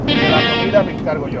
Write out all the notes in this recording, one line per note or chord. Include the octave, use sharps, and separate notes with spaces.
D4
A#3
G4
F4
A#3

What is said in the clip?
de la comida me encargo yo.